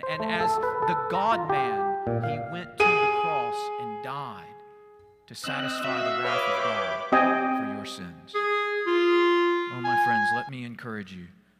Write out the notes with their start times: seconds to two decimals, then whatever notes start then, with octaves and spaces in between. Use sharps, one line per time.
0.03 C5
0.20 A3
0.40 A4
0.63 B4
0.82 A4
1.15 A#5
1.32 F4
1.50 G4
2.07 A#2
2.24 F5
2.80 G#4 D#7
5.44 C4 D#5 E6 F#6
5.84 F#4 E5 F5
6.25 B4 C#5 D#5 F5 B5 D6
6.55 G4
7.12 C4 G4 D#5 G5 G#5
8.35 G#4
8.87 F4
9.85 G#5